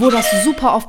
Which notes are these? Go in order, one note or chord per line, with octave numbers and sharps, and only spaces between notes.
D6
E6
F5
D#5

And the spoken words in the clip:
wo das super oft